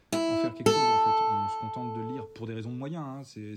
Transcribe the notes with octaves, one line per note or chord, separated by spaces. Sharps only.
E4
A4